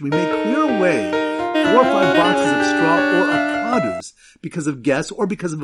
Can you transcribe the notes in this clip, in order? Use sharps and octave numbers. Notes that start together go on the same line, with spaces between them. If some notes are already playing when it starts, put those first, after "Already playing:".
D#4 A#4
A4
G4
A#4
F4
D#4
D4 E4
C4
F4
C#4
F#4
D#4
D4 G#4
C#4
D4 G#4
G4
G4
C#5
F5
E5
F5
E5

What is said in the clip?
We make clear away four or five boxes of straw or of produce because of guests or because of